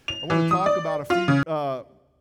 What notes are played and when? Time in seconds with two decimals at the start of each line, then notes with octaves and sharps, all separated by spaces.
0.08 F7
0.30 E3
0.51 D#6
0.66 D5
1.10 F4
1.28 C#3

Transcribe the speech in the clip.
I want to talk about a few uh,